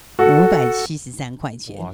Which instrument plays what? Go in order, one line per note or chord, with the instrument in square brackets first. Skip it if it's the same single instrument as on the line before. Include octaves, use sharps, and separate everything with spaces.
[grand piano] F#4 A4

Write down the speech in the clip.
五百七十三块钱哇！